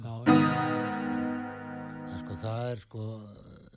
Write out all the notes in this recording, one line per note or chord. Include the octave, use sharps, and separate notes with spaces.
G#2 D#3 B3 D#6